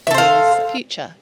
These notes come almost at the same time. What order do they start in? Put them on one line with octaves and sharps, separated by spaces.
E5 A4 C5 F5